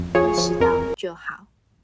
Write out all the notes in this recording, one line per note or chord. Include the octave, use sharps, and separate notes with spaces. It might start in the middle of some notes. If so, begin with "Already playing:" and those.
Already playing: F2
F3 G#4 C#5
F3
F2 A#4